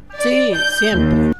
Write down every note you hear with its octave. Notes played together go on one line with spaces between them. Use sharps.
D5
G6
D#2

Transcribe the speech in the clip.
Sí, siempre.